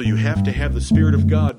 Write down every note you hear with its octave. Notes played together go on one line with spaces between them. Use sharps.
A2
G2
C2
F#2 D3 G#3 A3